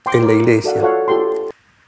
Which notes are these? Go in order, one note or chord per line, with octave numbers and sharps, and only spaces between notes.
G5 C6 D6
A#4 D6
F#4 A4 D5 F5 F#5
F4 A4 C#5 F5 F#5
F4 G4 A4 G5 C6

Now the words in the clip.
en la Iglesia.